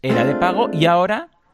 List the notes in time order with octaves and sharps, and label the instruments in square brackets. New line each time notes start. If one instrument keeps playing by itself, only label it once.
[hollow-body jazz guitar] G#3 A3 C4 D4 F4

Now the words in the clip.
Era de pago y ahora